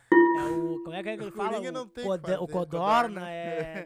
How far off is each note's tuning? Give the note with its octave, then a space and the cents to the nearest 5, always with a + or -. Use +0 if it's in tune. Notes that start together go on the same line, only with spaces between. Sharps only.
F4 -45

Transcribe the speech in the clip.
É o. Como é que, é que ele fala? O, não tem que Cod- fazer, o Codorna, é.